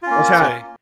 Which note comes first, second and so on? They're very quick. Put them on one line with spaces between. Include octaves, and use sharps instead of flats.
F4 C#4 A#3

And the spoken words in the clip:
O sea, sí.